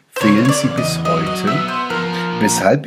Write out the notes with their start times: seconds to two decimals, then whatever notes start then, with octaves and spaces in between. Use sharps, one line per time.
0.16 C5
0.21 C#3 C#5
0.45 C#5
0.49 D5
0.63 E2
0.77 D#5
1.05 F#3 D#5
1.26 D#5
1.47 B3 E5
1.68 C5
1.90 F3 A#4
2.32 A#2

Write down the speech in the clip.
fehlen sie bis heute, weshalb